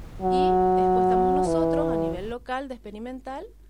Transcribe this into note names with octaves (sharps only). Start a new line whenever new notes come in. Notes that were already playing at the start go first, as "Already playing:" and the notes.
F#3
E3